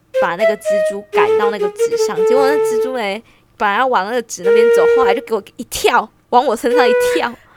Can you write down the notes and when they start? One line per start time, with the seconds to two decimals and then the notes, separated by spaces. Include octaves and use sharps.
0.14 C5
0.40 E5
0.65 D#5
1.14 G#4
1.27 A4
1.41 A#4
1.60 G#4
1.79 A#4
1.91 A#4
1.98 A4
2.16 A4
4.44 A#4
6.71 B4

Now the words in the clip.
把那个蜘蛛赶到那个纸上，结果那蜘蛛呢，本来要往那个纸那边走，后来就给我一跳，往我身上一跳，